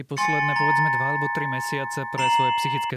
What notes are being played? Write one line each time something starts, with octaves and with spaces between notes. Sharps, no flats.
G#5 C6 A6 C#7
A#5 A6
A#5 C7 E7 F#7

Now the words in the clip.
posledné povedzme dva alebo tri mesiace pre svoje psychické